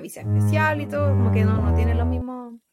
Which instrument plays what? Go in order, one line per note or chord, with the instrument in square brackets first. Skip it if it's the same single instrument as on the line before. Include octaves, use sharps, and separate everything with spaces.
[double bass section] G#2
G2
E2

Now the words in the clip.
visa especial y todo, como que no, no tienen los mismos